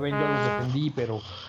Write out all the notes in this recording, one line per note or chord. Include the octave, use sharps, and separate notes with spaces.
G#3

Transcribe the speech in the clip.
ven, yo los defendí, pero